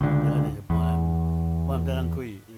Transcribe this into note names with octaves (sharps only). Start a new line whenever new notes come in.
C#2 D3
E2